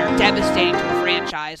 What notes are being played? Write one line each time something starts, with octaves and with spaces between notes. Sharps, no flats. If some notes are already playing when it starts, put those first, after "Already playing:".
Already playing: F2 C#3 G3 F4 G#4 A#4 D#5
C4
C4
D#4
F4
G4
F4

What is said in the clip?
are devastating to a franchise